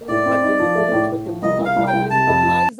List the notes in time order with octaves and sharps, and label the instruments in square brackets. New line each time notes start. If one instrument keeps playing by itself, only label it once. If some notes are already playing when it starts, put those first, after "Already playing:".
Already playing: [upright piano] A#3
[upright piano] A2 [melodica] D5
[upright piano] C4
D#4
F3
A3
A2
A2
F3
[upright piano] C2 [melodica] D#5
[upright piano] C2
[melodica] F5
[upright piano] C2
[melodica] G5
[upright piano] C2
[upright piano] C3 [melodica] A5
[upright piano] F2
F3